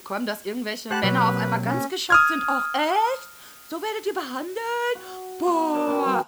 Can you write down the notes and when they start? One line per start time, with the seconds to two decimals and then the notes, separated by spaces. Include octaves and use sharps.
0.91 G4 C5 F#5 A5 B5 F#6
1.03 B2 F#3 A#3 C4 G4 B4
1.67 C#4
2.10 D#6 F6 G#6
4.95 F#4
5.46 B3 D6
5.74 D#4 A#4 C#5
5.87 B2 C4 B4
6.08 G#4 G5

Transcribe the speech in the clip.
kommen, dass irgendwelche Männer auf einmal ganz geschockt sind? Auch echt? So werdet ihr behandelt? Boah.